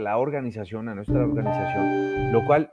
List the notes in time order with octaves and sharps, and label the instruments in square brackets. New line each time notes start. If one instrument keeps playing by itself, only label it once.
[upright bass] C3 F4 [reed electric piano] C#4 D4 G#4
[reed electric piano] D#5 A5 [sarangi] G5
[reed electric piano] D4 G4
[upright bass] A2 C3